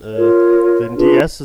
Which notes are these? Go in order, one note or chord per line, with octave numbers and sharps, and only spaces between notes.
F4 A#4 C#5
D4 F4 G#4 B4